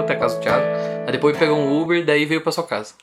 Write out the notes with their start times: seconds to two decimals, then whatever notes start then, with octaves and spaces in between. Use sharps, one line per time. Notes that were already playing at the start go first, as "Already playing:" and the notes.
Already playing: E3 A3
0.20 C#5
0.48 E3 A3 D4 D5
1.34 F#3 A3 C4 E4 A4